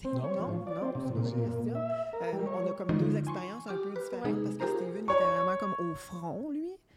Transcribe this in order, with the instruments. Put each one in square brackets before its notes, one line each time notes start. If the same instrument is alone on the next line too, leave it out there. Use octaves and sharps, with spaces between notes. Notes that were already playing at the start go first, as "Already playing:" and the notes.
[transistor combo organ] C4
C#5
F3
D5
C4
C3
A#2
E5
A#4
G3
C#5
[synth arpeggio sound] D3 E3 F3 G#3 D#4 F4
G#5 C6 C#6
G4 D6 F6
B4
C3 G#3 D#4 G#4
F4 G4 G#4 A#4 C5 A#5
[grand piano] C#5 C#6